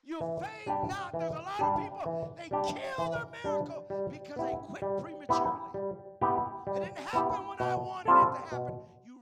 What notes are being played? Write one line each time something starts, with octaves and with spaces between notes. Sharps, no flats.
E3
G3 D4 G4
E3
G3 D4 G4
E3
G3 D4 G4
E3
G3 D4 G4
G3
B3 E4 G4
G3
B3 E4 G4
G3
B3 E4 G4
G3
B3 E4 G4
B2
G3 C4 F4 A4
B2